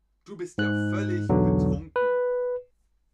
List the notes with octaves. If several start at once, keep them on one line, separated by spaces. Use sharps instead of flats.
G#2 F#6
B1 E2 D3 F#3
B4